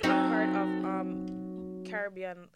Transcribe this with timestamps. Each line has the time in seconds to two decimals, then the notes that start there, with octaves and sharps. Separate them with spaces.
0.03 F#3 C4 D#4